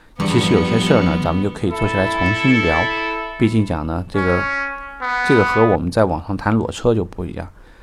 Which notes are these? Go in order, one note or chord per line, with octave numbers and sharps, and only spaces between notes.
E2 G2 F3 G3 B3 C#7
E4 A4
C#4
B3